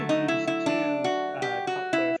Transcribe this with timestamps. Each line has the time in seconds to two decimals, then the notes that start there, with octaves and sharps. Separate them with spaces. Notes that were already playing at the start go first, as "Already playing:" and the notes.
Already playing: D3 F#3 A3
0.09 D#4
0.28 E4
0.47 E4
0.66 D4
1.04 F#4
1.42 G4
1.67 F#4
1.93 E4